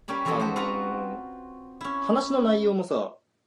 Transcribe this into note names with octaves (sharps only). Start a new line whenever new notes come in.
G3 A#3 C#4 G4 B5
E3 F3 G4 A4 D#5 B5
F#4 G4 C5
C4 F4 F#4 B4 F#5 A#5
C#4 E4